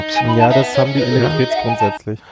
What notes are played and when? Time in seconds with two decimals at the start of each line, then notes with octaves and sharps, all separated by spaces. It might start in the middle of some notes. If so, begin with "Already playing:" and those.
Already playing: D#4
0.15 G#5
0.28 B5
0.39 A5
0.51 D#4 E5
0.62 B3
0.74 C#4 C#5
0.86 C#4
0.97 D#4 B4
1.10 A4
1.21 F#4
1.33 G#4
1.50 E5
1.56 F#5
1.68 G#5
1.79 A5